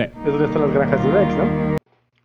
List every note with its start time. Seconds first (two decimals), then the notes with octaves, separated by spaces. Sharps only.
0.18 D#2 D#3 G3 A#3 D#4
0.92 F4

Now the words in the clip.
es donde están las granjas de likes, ¿no?